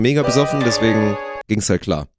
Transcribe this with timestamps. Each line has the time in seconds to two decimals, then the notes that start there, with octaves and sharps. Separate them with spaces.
0.22 G4 B4 D5 D#5
0.61 D4 G#4 C#5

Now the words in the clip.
mega besoffen, deswegen ging es halt klar.